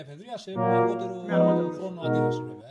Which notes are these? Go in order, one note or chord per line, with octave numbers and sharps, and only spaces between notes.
A#2 F#3 A#3
F3 G#3 B3 D#4
B2 G#3 D#4 F#4 A#4